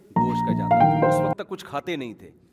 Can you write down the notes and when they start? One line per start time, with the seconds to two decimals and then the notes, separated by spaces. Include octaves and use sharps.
0.16 A#1 A#5
0.49 A#1
0.71 F5
0.80 D#3 G5
1.02 C5